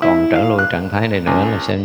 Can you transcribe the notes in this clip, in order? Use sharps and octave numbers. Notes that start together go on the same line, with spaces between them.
E4
F5
F#6
C#2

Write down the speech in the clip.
còn trở lui trạng thái này nữa là xem